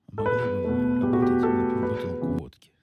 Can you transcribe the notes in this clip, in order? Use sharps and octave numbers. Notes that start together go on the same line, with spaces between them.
A4
E2 B4
B2 A3
E2 G4
F#4
G4
B2 A3 A4
E2 B4
C#3 E3 B3